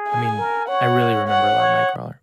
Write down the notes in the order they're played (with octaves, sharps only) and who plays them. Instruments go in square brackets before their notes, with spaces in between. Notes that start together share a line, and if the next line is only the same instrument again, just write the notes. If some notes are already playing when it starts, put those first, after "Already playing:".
Already playing: [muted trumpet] G#4
[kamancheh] G#5
[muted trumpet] A#4
[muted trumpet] C#5 [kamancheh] F#5
[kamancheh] F#5
[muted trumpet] C#5